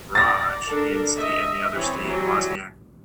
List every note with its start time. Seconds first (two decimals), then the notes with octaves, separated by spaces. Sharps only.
0.15 D5 A6 A#6
0.69 D4 A4 A#4
1.16 D#5 E5
1.74 E3 C4 C#5
2.02 E3 F#3 G3